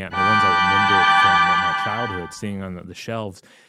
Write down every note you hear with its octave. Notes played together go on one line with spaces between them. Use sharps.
G5 A5 B5 D6 F#6 G6